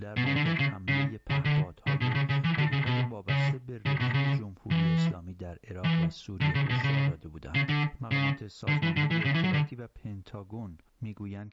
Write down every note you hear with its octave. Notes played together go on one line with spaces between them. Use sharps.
B2
C#3
D3
E3
C#3
C#3
C#3
D3
C#3
B2
C#3
C#3
E3
D3
C#3
B2
C#3
C#3
B2
C#3
E3
E3
D3
C#3
B2
C#3
C#3
D3
C#3
D3
E3
D3
E3
C#3
E3
F#3
D3